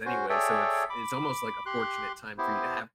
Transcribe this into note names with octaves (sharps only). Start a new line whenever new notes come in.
C#4 F#4 C5
G#4 A4 C#5 D5 E5 G5
B5 D6
G4 C6 F#6
B3 E4 G4 C5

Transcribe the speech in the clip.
anyway. So it's it's almost like a fortunate time for you to have